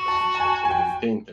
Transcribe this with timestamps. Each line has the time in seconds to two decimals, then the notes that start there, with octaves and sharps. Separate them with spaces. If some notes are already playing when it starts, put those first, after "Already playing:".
Already playing: F#4
0.08 A5
0.35 A5
0.40 G#5
0.65 G#5
0.70 G5